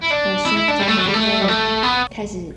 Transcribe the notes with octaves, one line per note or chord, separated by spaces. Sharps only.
E4
D4
E4
E4
D4
G3
A3
F#3
G3
A3
G3
A3
B3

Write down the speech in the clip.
我心中就会开始